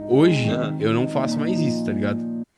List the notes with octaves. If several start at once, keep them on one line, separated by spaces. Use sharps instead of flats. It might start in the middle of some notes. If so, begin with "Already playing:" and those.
Already playing: G#2 D#4
G#3
C4
D#3
D#3
C4
D#4
A#2
D#4
F3